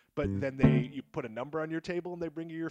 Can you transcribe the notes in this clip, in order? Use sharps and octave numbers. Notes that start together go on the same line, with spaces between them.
G2
D3 A3 C4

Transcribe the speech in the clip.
but then they you put a number on your table and they bring you your